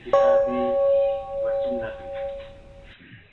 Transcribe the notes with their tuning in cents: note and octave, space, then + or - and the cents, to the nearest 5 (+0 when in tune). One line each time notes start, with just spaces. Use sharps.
C#5 +0 G5 +0